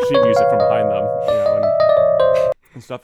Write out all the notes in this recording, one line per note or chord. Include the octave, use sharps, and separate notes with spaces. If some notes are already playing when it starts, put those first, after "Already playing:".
Already playing: B4
C#5
F5
D#5
D5
D#5
E5
D#5
D5
C#5
C5